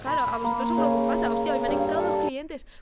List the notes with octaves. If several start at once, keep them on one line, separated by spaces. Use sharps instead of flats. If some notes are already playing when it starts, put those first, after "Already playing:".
B5
A#3
C#3
G2
A4